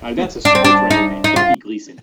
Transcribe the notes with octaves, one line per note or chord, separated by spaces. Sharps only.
D4
C4
D4
D#4
D#4
F4